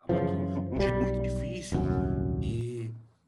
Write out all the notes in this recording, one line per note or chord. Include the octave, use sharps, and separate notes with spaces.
F#2 C#3 E3 F3
B1 G3
D#1 C2 F#2